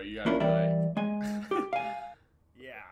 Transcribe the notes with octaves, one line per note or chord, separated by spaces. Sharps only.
A#3 C#4 D4 E4 F4 A#4
E3 G3 A#4 D5 E5
G#3 G#5
G4
F5 G#5